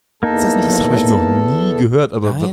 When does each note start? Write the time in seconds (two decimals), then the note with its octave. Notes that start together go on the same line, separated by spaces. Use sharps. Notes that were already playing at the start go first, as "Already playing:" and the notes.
0.23 E2 A#3 D#4 A4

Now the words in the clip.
Ist das nicht Das habe ich noch nie gehört, aber Nein.